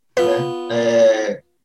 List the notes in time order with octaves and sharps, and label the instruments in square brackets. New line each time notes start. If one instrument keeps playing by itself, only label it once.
[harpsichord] B3 F4 [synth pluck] B4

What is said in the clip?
né? É,